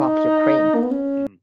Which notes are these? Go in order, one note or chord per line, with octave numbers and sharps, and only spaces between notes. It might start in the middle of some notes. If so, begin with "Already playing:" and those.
Already playing: D#4
A#3
B3
C#4